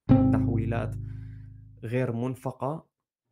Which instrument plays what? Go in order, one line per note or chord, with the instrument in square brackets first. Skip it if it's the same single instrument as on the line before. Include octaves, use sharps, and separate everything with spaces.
[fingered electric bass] G#1 C3 C4